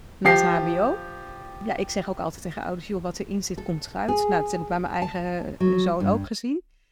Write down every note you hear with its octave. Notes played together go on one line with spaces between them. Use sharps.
F3 G4 C7
A4
G#4
A5
F#3
G2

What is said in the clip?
naar het HBO. Ja, ik zeg ook altijd tegen ouders, joh, wat erin zit, komt eruit. Nou, dat heb ik bij mijn eigen eh, zoon ook gezien.